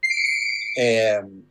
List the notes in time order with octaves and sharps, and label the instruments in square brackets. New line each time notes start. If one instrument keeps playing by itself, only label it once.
[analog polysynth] C7
D7
C#7
D7